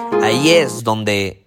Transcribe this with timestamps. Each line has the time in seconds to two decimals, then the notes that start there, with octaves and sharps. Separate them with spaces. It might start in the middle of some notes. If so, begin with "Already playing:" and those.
Already playing: A#3
0.11 G#2 F4 G#4
0.32 F3
0.51 G#2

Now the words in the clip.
ahí es donde